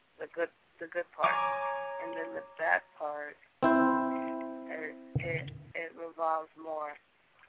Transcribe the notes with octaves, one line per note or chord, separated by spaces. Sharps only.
C#5 G#5 A#5 C#6 D6
C4 E4 C5